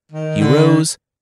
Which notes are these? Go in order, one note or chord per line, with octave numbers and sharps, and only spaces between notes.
D#3
D3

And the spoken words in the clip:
He rose